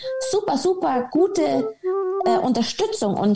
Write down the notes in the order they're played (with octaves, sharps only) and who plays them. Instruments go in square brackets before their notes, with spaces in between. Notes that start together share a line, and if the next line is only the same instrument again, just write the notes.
[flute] C5
B4
F#4
G4
B4
A4
F#4
G4
F#4
G4
F#4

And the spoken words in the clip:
super, super gute äh, Unterstützung und mhm.